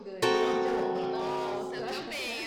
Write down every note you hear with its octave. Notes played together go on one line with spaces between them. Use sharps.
C4 F#4 A4 F#5 G5 A#5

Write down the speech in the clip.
ganho. Nossa, eu também,